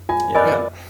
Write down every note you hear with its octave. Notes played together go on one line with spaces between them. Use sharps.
F4 G#5
A#4 D5 D#5 G#5 B5